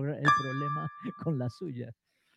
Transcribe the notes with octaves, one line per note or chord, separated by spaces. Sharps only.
D6 G#6 A6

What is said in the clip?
el problema con la suya.